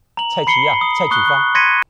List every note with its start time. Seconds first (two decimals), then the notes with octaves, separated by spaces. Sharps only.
0.17 A#5 F#7
0.47 B5 C7 C#7 G7
0.81 D#6
1.11 C#6 D#6 F#6 G7
1.25 C#6 F#6
1.55 C6 G#6 A#6 B6 C#7 D#7